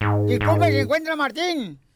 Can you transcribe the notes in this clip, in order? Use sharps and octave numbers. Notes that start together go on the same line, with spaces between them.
G#2
G#2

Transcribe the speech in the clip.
Disculpe, ¿se encuentra Martín?